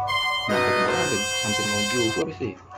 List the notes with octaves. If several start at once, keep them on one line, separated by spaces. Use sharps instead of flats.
C6
B2 A3 D#4 D#5
C5